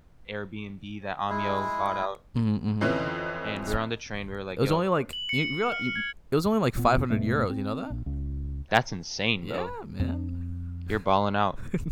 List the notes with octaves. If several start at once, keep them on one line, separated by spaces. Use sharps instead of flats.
G#3 E4 G#4
F2 D3 E3 C4 C#4
F#7
C#7
F6
G#6
A#2 B3
D1 G#2 B2 A3
C4
A#1
C#2
F2 C4